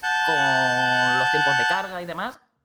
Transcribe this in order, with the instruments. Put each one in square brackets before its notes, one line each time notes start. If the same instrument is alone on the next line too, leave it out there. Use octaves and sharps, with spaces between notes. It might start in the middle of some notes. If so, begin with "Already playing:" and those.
[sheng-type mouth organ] F#5 A5 G6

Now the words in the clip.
con los tiempos de carga y demás.